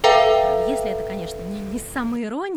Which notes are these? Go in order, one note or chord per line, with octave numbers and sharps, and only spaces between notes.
A4 B4 E5 F5 G5 A#5